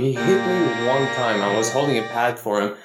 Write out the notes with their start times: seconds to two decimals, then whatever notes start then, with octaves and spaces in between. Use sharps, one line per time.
0.16 A#2 A#3 G4 D5 G5 D6 A#6